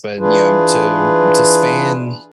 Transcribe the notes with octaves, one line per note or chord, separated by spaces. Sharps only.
E3 D4 F4 G#4 B4